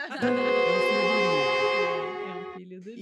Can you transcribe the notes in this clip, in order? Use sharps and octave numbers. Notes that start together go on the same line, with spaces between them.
B3 F#4 G#4 C5